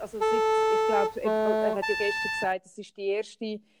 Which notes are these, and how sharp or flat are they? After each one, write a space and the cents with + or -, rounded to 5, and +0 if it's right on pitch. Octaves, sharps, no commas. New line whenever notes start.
A4 -5
A3 -20
A5 +5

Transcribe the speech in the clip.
Also seit, ich glaube, er hat ja gestern gesagt, es ist die erste